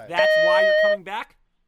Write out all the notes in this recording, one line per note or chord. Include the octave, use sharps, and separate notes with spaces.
D#5